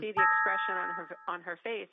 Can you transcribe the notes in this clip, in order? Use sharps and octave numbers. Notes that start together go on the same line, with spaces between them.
A5 D#6 E6 G#6 A#6